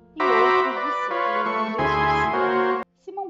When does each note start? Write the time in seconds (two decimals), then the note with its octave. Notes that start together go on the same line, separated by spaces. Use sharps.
0.20 F#4 C5 E5 A#5 B5 D6
0.77 B4 D5
1.11 F4 B4 C#5
1.46 A3 C#6
1.79 D2 E4 G#4 G#5 C6
2.33 A#3 F#4 C5 C#5